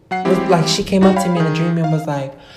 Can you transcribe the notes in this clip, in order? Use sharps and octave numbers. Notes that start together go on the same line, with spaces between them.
F#3 F#5 C7
G3 G#3 C4 E4 G4
G3 D#4 F#4
C#5 F5 G5 B5
D#3 G#4
F5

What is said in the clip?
was like she came up to me in a dream and was like,